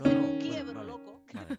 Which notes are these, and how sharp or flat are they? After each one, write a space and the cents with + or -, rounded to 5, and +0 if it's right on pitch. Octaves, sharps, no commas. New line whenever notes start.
D#3 +0 C#4 +0